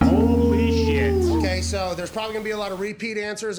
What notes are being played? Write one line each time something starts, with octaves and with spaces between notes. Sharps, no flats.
E2 A#3 C4 C#4